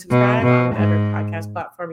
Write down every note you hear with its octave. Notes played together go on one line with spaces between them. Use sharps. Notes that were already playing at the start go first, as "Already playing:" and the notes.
B2
B2
G#2